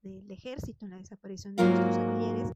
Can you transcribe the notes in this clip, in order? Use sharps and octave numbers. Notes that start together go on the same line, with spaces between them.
G#2 F#3 A#3 F4 A#4 F5